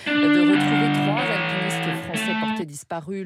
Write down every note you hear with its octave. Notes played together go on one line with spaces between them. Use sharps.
D4
D3 G3
E3 C#5
A3